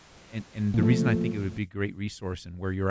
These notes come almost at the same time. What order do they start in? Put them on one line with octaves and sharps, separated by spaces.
A#2 F3 A3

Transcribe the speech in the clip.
and and the reason I think it would be a great resource and where you're